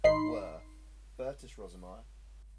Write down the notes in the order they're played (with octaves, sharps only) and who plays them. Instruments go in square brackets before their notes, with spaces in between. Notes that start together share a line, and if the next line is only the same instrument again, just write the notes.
[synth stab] G#1 D#4 B5 C6 C7